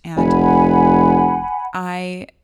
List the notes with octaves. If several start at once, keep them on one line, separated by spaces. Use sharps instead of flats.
F1 F#5 G#5 B5